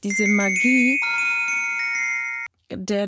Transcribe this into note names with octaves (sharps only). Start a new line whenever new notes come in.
C7
C#7
C#7
D#7
D#7
A#5 F6
D#7
D#7
C#7
C7
A#6
C7